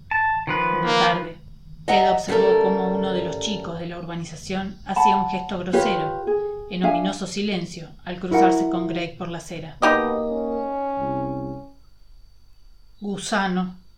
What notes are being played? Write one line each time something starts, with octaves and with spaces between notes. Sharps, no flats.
A5
D#3 F3 B4
A#3
D#5 E5 F#5 A#5
C#3 G3 A3 A4 A#4
F#5 A5 B5
F4 G4 B4 C#5
G#4
D4 E5 F5 G#5
E4 F#4 A#4 F#5
B2 A#3 D#4 G4 D#5
C#4
C2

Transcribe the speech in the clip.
Una tarde, Ted observó cómo uno de los chicos de la urbanización hacía un gesto grosero, en ominoso silencio, al cruzarse con Craig por la acera. Gusano,